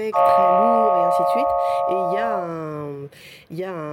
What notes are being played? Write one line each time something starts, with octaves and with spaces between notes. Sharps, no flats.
C#5 D#5 F5 A5 C#6 D#6